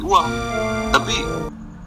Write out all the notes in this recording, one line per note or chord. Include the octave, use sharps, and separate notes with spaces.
A#2 A#3 D6
A3 F5
E2 A#4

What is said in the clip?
uang. Tapi